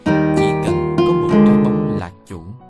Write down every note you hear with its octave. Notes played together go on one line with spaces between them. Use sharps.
D#2 D#3 G3 D#4
G4
F4
F4
D#2 D3 G#3